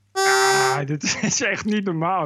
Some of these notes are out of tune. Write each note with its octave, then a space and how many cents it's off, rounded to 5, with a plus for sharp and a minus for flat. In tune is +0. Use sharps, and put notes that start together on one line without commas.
G4 -15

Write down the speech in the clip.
Ah, dit is echt niet normaal.